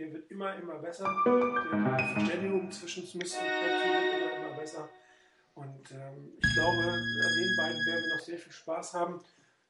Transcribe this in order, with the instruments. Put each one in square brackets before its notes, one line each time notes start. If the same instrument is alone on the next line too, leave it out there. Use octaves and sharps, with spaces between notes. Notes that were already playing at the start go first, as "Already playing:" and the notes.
[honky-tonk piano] D6
B3
D6
G6
G#2
C3
D#7
G#2
[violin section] D#4 F#4 A#6
[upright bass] A#2 [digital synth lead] G#6
[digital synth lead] G#6